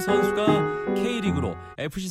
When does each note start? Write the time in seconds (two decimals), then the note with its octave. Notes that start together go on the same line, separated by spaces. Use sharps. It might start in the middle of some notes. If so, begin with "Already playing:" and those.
Already playing: F#4
0.08 G3 B3 G#4
0.47 D#3 G#4
0.87 G3 B3
1.26 F2